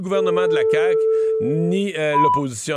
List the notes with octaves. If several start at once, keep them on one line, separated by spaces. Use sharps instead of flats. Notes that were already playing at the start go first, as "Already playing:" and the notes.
A4
B5